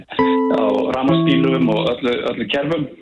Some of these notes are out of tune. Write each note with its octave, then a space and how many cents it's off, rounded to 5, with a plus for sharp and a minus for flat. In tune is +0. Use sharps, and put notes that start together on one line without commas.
C4 +0 A4 +0 B5 +0
E3 +0 E4 +0 C#6 +0